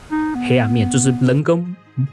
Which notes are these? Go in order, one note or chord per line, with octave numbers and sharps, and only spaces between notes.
D#4
B3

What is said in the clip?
黑暗面，就是人跟